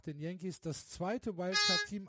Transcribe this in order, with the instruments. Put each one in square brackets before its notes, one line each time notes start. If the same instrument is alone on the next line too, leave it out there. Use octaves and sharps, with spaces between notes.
[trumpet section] G#4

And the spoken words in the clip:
den Yankees das zweite Wildcard-Team.